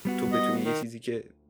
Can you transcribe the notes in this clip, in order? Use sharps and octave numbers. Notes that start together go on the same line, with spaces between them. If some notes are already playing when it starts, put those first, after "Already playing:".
G3 B3 F#4
D#5
D#3